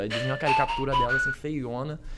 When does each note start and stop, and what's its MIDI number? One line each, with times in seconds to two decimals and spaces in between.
0.11 0.43 74
0.46 0.66 81
0.67 0.82 82
0.91 1.07 83
1.08 1.30 90